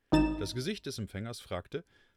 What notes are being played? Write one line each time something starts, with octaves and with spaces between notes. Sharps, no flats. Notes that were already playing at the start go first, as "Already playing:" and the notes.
G#1 D#4 A6 E7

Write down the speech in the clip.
Das Gesicht des Empfängers fragte: